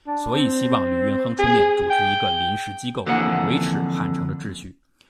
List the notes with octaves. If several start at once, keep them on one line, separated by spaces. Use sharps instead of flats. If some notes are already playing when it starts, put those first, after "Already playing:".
D4
C4
G#4
G5
F2 D3 E3 A#3 F#5